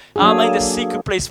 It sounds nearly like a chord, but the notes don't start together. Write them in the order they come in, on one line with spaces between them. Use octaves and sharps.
G#4 D4 F#3 A#3 A4